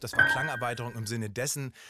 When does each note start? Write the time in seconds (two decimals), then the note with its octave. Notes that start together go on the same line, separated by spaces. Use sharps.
0.13 G#6
0.19 G6
0.25 A#6
0.30 A#5
0.36 F#6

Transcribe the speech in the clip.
Das war Klangerweiterung im Sinne dessen,